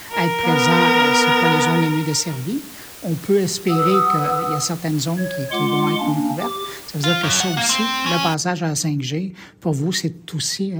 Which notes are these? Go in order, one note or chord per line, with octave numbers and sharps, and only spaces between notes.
A#4
B3
B4 F#5 D#6 E6
C#5
G#3 F4 F#5 C6 D6
A#3 C#4 D4
G4 D6
F4
F#2
F#5
A#3
C4
C#4